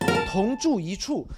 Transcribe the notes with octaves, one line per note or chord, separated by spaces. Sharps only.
A5
A#4
A5